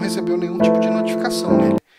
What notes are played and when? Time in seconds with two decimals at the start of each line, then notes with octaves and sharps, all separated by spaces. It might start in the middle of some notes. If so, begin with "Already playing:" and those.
Already playing: F3 A3 E4
0.59 F3 A3 E4 B4
1.48 G2 E3 A3 C4